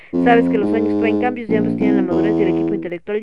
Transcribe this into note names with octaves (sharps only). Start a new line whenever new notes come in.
F2
G#2
A#1
C2
E2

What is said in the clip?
sabes que los años traen cambios y ambos tienen la madurez y el equipo intelectual